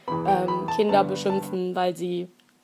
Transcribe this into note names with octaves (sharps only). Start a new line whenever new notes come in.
E2 E3 B3 B5
G5
B5
A5
G2 D3 G3 B3 A5
A5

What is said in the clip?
ähm, Kinder beschimpfen, weil sie